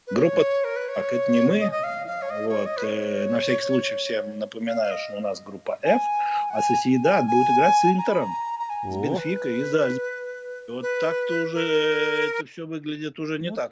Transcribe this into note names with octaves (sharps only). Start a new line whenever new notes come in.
B4
C#5
A#4
B4
C#5
D#5
D#5
F5
F5
C#5
D#5
C#5
D#5
B4
C#5
F5
F5
D#5
G#5
F#5
G#5
G#5
G#5
A#5
B5
A#5
A#5
G#5
A#5
B4
B4
A#4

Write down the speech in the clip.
Группа так, это не мы. Вот. Э, на всякий случай всем напоминаю, что у нас группа F, а Соседат будет играть с Интером, О. с Бенфикой и Зальцбургом. Вот так-то уже это все выглядит уже не Ну, так.